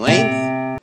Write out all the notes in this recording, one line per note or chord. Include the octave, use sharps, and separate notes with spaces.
C3